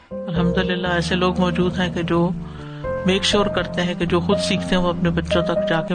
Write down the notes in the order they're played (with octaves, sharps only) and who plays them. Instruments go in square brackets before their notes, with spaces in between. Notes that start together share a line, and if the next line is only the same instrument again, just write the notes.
[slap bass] G3 [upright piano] C5
[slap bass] C2 [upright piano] A#4
[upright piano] C5
A#4
[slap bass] G3
D#2
D#2
[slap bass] D#2 [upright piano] C5
[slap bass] F1
D2
D2
D2
D3
[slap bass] F1 [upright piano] C5
[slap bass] F2
[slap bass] F1 [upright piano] D#5
[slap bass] F1
G3
F2
[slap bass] F2 [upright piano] D#5
[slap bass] F2
G3
D#2
[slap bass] G3 [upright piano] D#5
[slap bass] G3 [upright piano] D#5